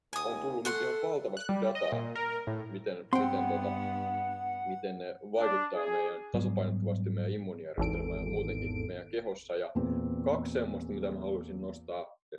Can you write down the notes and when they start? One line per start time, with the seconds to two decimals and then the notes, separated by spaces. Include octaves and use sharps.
0.13 D#2 G#5 D#6
0.65 A3 A4 F#5 C6
1.37 F#6
1.49 G3
1.75 D#5
1.92 A#2
2.15 A#4
2.47 A2
3.13 G2 B3 C4 F#5 G5 C6
5.39 D4
5.75 G#4
6.34 G#2 F#3 G3 B3
7.78 G#1 E2 A4 D7
9.75 E2 A#2 C4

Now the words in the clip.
on tullut nyt ihan valtavasti dataa, miten, miten, tota, miten ne vaikuttaa meidän tasapainottavasti meidän immuunijärjestelmään ja muutenkin meidän kehossa. Ja kaksi semmoista, mitä mä haluaisin nostaa